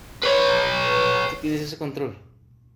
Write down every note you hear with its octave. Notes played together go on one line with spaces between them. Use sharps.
B4 C#5